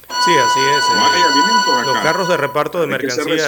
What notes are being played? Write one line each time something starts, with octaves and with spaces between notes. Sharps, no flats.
B5 F#6